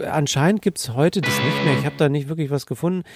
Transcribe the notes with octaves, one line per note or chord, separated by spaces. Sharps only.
C#2 B4